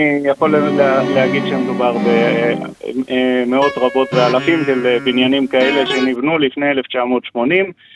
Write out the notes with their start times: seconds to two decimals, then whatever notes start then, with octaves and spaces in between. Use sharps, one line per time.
0.38 C#3 G3 A#3 D4 F#4
1.94 D#3 F#3 G#3 C4 D#4 G4
3.62 C#5
4.12 D3 F3 G3
4.36 C#3
5.60 A#3 D#4
5.86 F#4 G#4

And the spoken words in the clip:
יכול לה- להגיד שמדובר במאות רבות ואלפים של אה, בניינים כאלה שנבנו לפני 1980.